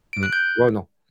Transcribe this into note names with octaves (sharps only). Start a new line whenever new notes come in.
D7
F#6
G6